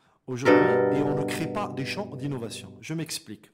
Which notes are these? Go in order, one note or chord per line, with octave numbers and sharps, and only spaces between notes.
G2 B2 A4 A#4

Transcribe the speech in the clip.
aujourd'hui et on ne crée pas des champs d'innovation. Je m'explique.